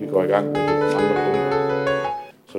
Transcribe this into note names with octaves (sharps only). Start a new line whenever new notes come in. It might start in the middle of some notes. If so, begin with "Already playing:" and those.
Already playing: D3
G#4
A4
B4
G#4
F#4
C#3 G#4
A4
B4
C#5
G#5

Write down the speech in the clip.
vi går i gang med de andre punkter. Så